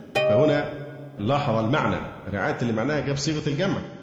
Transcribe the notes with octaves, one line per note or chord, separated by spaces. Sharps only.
C#3 G4 D#5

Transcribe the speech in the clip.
فهنا لاحظ المعنى رعاية اللي معناها جاب صيغة الجمع